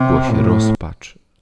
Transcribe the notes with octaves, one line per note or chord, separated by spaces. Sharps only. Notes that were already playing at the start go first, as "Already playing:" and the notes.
Already playing: C3
A2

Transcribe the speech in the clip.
głosie rozpacz,